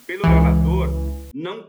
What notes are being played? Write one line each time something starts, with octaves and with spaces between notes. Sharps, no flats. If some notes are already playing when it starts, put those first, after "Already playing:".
C#2 E3